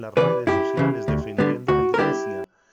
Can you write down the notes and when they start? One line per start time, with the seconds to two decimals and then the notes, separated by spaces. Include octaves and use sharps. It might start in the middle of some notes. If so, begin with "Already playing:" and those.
0.17 C#3 E3 B4 D5
0.47 F#2 E4 G4
0.77 C#3 E3
1.08 D2
1.38 D3 G3 B3
1.68 D2 F#4
1.94 A#4
1.98 D3 G3 B3 E4 G4